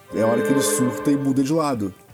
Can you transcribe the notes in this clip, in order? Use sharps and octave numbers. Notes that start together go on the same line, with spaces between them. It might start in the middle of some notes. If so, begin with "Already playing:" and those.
G#3 D4 A4 C5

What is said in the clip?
É a hora que ele surta e muda de lado.